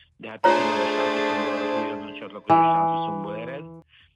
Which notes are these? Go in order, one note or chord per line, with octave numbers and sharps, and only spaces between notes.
A3 D4 F4 G#4 C5 C#5 A#5
E3